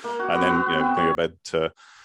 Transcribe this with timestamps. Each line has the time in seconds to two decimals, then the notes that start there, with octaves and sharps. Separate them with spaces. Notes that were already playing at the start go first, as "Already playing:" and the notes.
0.04 A#3
0.19 F#4
0.34 B3
0.50 B3
0.80 C4
0.97 C#5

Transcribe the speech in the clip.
And then, you know, going to go bed to